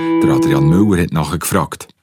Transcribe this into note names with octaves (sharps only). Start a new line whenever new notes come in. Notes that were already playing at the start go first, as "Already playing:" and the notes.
Already playing: E3